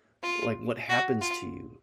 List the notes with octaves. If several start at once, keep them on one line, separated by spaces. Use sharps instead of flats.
F4
F#4
F4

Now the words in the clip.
like what happens to you.